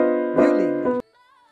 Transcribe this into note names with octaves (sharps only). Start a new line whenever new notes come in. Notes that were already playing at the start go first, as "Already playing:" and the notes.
Already playing: B3 D4 F4 C5 D#5
B3 D4 F4 C5 D#5
B3